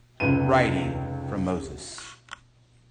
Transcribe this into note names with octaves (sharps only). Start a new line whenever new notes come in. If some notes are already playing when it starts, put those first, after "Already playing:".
F1 C#2 B4 D#7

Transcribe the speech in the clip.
writing from Moses.